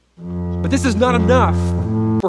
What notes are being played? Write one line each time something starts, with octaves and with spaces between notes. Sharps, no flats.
F2
F2
A2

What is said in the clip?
But this is not enough for